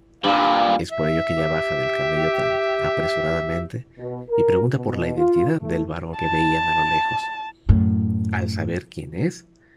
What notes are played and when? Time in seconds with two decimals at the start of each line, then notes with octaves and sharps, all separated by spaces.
0.24 G2 A#2 G3 F5
0.92 E5
1.38 G4
3.98 B2
4.29 A#4
4.73 B2
5.17 F4
5.60 A3
6.17 A5
7.69 F#2 A2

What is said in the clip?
Es por ello que ella baja del camello tan apresuradamente y pregunta por la identidad del varón que veían a lo lejos. Al saber quién es,